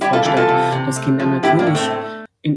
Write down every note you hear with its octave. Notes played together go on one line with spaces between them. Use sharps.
G3 E4 G4
F4 A4
E3 F4 A4
F4 A4
C3
C3
A3
F3
A2 E4 G4
A#3 D4
A2
A3 C4
A3